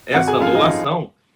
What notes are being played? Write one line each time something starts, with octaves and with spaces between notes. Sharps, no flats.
G#1 F#4 F#5
G#4 G#5
F#2 F3 F4 F5
D#4 D#5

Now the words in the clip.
Essa anulação